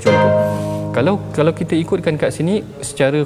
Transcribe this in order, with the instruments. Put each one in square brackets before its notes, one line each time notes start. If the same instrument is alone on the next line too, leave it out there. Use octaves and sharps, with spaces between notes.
[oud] G#2 D#3 C5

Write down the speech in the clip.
contoh. Kalau kalau kita ikutkan kat sini secara